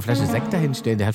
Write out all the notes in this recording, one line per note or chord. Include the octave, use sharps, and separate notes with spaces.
C#4
D3
A#3
A3